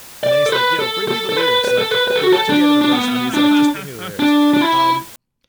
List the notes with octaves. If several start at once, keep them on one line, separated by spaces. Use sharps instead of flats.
D5
A4
B4
A4
A4
A4
B4
B4
A4
B4
B4
A4
F#4
A4
D4
D4
B3
D4
D4
D4
E4